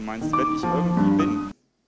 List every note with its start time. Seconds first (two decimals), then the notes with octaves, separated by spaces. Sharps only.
0.21 D#3
0.33 D6
0.63 F3
0.97 G2
1.20 D#6